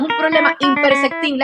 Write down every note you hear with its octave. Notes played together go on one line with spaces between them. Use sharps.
A#4
E4
F#4
D4
C#4
E4